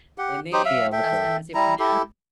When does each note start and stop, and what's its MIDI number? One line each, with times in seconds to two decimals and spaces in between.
0.18 0.40 67
0.18 0.40 78
0.53 0.62 63
0.53 0.62 67
0.53 0.62 72
0.53 0.62 87
0.65 0.87 76
0.65 0.87 77
0.65 0.87 88
0.92 1.37 69
0.92 1.37 76
0.92 1.37 79
1.54 1.74 55
1.54 1.74 64
1.54 1.74 82
1.79 2.02 64
1.79 2.02 67
1.79 2.02 69